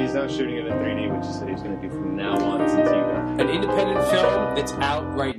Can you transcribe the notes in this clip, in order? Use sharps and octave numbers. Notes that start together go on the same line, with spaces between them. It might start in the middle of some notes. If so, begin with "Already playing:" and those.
Already playing: C2 F3 D#4 G4
D#3
G1 C4 D#4
F3
C2
D#3
G4
B1 D4 F4
D#4 G4
B1 D#5
B4 D5
B1
G4 B4
B1
G#4 C5
C2 D5
D#5
B4 D5
C2
F1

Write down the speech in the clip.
he's not shooting it in 3D, which he said he was going to do from now on since Hugo. an independent film that's out right